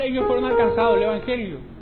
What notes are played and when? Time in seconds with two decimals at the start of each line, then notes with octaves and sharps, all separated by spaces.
0.21 G#4
0.51 A#4
0.80 A#4